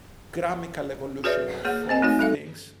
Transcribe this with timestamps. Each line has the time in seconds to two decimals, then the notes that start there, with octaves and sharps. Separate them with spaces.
1.24 F#4 G#4 B4 C#5 D5 E5
1.65 A#3 G#4 C#5 F#5
1.89 C4 D#5 G#5
2.02 A3 D#4 F#4 C#5 G#5
2.19 G3 D#4 A4 E5 F5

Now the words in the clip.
grammatical evolution of, of, things.